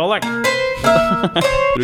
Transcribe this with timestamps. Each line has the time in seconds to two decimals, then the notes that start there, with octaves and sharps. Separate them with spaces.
0.22 A#3
0.44 B4 C5
0.84 A#3 E5
1.41 C5 C#5